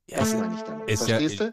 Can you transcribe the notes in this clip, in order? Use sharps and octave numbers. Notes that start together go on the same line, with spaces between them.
A3